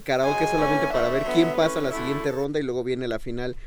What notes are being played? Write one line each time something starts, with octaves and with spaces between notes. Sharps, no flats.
F#2 C#3 G#3 G#5
A2 E3 A3 C#4
E3 A3 D4 E5
D3 F#3 B3
E3 A3 C#4 B4
F#2 D3 A3 E4 A4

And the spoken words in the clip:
karaoke solamente para ver quién pasa a la siguiente ronda y luego viene la final